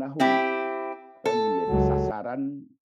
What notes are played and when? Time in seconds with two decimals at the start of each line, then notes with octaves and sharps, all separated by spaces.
0.20 C4 E4 G4
1.26 A4
1.69 C#2 F#3